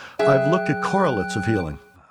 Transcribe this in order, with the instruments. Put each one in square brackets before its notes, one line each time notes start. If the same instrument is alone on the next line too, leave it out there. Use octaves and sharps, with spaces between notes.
[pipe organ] F#3 G5 F#6 [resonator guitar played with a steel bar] G#4 E5